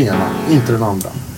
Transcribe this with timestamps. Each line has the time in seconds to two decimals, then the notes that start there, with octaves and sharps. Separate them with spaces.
0.12 E2 C#3 F#3 A3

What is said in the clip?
ena, inte den andra.